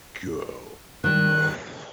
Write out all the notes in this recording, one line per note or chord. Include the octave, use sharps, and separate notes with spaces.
D#3 G3 F#6